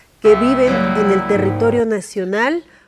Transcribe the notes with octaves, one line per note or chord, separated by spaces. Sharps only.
C#2 E5
F#3 G3 A#3 E4
G#2